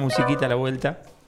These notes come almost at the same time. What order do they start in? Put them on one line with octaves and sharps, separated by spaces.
D#5 F#5 C5 B4 D5